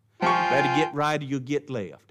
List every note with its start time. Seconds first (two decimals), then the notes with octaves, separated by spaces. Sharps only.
0.22 F3 F4 G5 G#5 C#6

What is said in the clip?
You better get right or you'll get left.